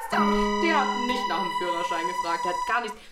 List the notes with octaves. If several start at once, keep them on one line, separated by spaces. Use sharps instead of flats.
G#3 B5